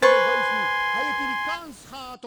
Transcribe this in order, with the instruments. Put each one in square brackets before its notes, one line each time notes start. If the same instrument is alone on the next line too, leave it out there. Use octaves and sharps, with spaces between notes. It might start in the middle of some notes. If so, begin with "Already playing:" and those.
[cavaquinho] B4 C#6 [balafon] C5 [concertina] G#5 C6